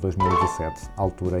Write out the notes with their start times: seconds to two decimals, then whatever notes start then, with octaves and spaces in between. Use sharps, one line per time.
0.20 B5
0.25 A4
0.31 C#6
0.36 C6
0.41 A5